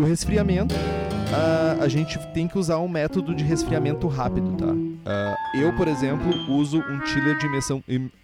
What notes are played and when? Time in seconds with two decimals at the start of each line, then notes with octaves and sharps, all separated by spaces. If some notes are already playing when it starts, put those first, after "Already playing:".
0.25 D#2 F3 B3 E7
0.70 G2 C3 F#3 G3 D4 G#4
1.10 G#2 D#3 G3 D5
1.26 C3 F3 E4
1.97 E5
3.09 C#4
3.29 D2
3.52 F4
3.66 B2
3.90 A#4
4.24 F#2
4.53 E3
5.10 G#6
5.26 A5
5.45 G#6
5.58 A#2
5.76 A5
5.91 C4
6.09 A#2
6.20 E3
6.32 G7
6.77 C#4
6.99 D#4
7.40 B5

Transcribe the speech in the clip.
o resfriamento, uh, a gente tem que usar um método de resfriamento rápido, tá? Uh, eu, por exemplo, uso um chiller de imersão.